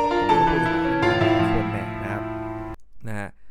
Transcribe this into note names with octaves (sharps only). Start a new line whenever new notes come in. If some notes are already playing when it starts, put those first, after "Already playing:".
Already playing: D4 A#4 A#5
F4
E3 A4 A5
E3
E4
C#4
A2 F4 F5
A2 E4 E5
F3